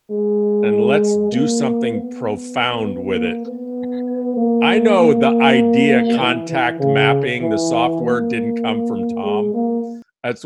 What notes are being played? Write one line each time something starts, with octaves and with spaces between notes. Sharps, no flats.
G#3
A#3
B3
A#3
B3
A#3
A#3
E3
E3
C#3
E3
A#3
G#3
A#3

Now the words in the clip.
And let's do something profound with it. I know the idea Yeah. contact mapping, the software didn't come from Tom. That's